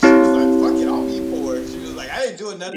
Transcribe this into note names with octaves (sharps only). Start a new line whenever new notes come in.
C4 E4 G4 C#5